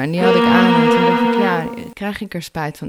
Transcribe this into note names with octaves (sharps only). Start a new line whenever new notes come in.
A#3 B3